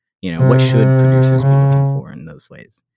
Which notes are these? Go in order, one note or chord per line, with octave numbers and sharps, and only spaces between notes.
C3
C3
C#3